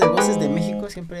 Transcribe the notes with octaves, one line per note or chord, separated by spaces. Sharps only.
A#3 B4 D5
G#2 G#3 G4 B4